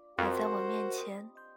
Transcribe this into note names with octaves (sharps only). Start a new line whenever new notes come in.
F2 F#4 A#4 C5